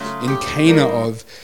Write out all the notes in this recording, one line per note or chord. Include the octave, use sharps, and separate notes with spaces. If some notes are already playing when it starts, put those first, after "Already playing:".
Already playing: C#3 F#3 A3 F4
G4
D#3 G3 A#3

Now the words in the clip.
in cana of